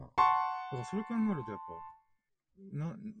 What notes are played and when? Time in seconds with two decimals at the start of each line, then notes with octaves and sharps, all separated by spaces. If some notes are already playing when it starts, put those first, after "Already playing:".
0.18 F#5 A5 C6 C#6